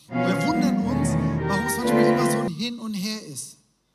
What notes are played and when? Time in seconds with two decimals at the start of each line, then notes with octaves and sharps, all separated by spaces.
0.11 B2 F3 B3 C#4 F5
0.51 F3 G3 A#3 B3
0.83 E2 B2 D#3 G#3 A3 C#4
1.41 G4 A#4
1.83 D3 A3 A#3 C4 F4 B4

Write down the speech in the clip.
Und wir wundern uns, warum es manchmal immer so ein Hin und Her ist.